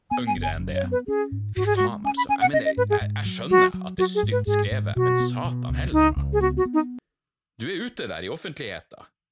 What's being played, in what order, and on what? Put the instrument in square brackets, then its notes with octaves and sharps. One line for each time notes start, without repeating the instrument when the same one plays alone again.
[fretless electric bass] B3 [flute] G#5
[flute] G#5
[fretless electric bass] F#1
[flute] G#5
[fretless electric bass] F#2
[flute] C#5
[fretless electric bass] B3
[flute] B4
[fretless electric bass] C#4 [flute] G#4
[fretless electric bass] G#2
[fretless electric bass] G#2 [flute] F#4
[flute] G#4
F#4
[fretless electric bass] G#3
[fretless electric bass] C#4 [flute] G#5
[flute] B5
[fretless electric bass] C#4 [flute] G#5
[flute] F#5
[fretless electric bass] C#4 [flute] D#5
[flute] D#5
[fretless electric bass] G#2 [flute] B4
[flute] G#4
[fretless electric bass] G#2
F#3
[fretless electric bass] F#3 [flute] F#4
[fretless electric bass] F#3
[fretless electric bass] F#3 [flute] F#4
[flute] G#4
[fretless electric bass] G#2
[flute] B4
[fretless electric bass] G#2 [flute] G#4
[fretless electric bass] G#2
[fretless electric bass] B2 [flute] F#4
[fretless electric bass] B3
B2
C#2
[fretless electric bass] C#2 [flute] D#4
[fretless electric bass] C#2
[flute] G#4
[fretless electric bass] B3 [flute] F#4
[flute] F#4
[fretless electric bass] B3
[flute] D#4